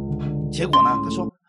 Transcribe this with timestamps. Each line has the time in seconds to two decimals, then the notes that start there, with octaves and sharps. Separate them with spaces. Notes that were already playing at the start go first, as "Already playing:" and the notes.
Already playing: C#2
0.08 D3
0.24 D3
0.41 D3
0.57 G#3
0.73 C#4 C6
0.90 A2
1.06 A3